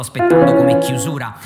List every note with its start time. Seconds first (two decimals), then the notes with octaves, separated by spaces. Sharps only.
0.19 F4
0.30 E3
0.42 C#4